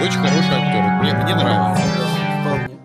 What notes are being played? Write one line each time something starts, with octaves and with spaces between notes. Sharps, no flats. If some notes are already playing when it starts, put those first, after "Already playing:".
Already playing: B2 F#3 F5 G5
D3 F#3 F#5 G#5
C#3 F#3
A2 E3 G3
A2 F#3
C#3 E3 G3 G5 A5
D3 G3
B2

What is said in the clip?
Очень хороший актер. Вот мне, мне нравится. да, вполне.